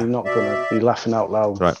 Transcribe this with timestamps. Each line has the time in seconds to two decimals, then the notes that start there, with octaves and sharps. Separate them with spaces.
0.24 B2 D5 E5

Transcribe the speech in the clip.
you're not going to be laughing out loud Right.